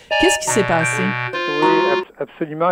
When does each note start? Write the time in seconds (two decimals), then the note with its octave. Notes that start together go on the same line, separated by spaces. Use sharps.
0.11 D5 D#5 G#5 A#5
0.47 B2 D5 A#5
0.80 G6 D7
1.33 F4 C5
1.62 F#3 G#3 F#4 A#5